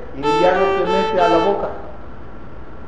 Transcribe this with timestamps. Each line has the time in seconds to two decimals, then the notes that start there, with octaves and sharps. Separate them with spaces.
0.24 A4
0.56 G4
0.87 A4
1.19 A4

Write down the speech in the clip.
y ya no se mete a la boca.